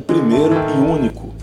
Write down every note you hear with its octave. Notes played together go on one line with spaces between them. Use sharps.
D3 G#3
A3
E3
D#3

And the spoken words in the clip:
primeiro e único.